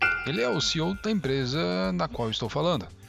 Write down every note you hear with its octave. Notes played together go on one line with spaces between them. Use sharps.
F6 F#6 C7 D7 E7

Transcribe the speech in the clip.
Ele é o CEO da empresa da qual estou falando.